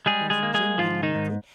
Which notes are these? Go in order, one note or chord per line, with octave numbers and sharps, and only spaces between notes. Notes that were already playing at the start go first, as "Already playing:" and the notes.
G3 G#3 G#4
G#3 G#4
A#3
G#3 G#4
G#2 F3 F4
D#3 D#4
G#2